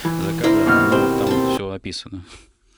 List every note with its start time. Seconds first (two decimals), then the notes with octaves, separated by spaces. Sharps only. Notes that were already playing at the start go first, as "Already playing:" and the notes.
0.05 E3
0.43 D3 E4 A#4 C5
0.66 D#2 B2 F6
0.92 C4 G4 C5
1.27 C4 A5